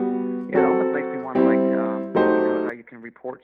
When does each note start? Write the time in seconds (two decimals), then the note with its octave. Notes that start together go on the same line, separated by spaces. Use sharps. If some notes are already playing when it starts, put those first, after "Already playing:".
Already playing: G3 B3 F#4
0.54 F#3 C4 F#4 A4
1.35 G3 C4 E4
2.15 F#3 A3 D#4 G4 C5